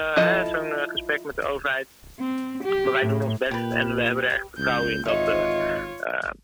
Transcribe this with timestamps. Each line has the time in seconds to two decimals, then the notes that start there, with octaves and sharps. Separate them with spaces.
0.16 F3 E4 A4 D#5
2.20 C4
2.64 G4
3.02 A2
3.51 A#2 G4 B4
4.58 C#2 G6
5.06 G#1 E3 D#4 F4 C#5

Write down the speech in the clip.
Zo'n gesprek met de overheid. Maar wij doen ons best en we hebben er echt vertrouwen in dat, uh, uh,